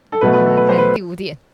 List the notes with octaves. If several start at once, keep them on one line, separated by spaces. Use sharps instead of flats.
A4
B2 F#3 A3 B4
B4
A4
B4
C5
B4